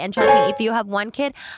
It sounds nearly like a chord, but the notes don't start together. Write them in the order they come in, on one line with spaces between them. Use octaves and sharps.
C5 A4 C#5 G#5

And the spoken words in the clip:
And trust me, if you have one kid,